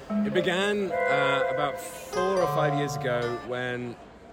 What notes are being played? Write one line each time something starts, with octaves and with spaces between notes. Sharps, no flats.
G#3
C5 D5
B4 C5 E5 F5
G#4 C5
D3 C#5 D6
F5
D4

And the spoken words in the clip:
it began uh, about four or five years ago when